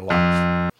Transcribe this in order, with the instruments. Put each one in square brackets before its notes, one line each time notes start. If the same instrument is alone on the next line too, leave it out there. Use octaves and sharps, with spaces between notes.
[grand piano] F2